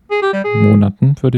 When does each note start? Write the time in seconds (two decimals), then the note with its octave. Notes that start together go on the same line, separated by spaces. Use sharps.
0.11 G#4
0.22 G4
0.33 G3
0.44 G#4